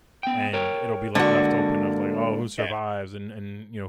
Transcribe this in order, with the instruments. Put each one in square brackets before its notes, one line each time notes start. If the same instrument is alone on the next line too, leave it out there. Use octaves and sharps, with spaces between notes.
[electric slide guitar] B3 G5
A#4 C#5 G5
[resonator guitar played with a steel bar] D3 F#4 [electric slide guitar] G#3 A#3 A4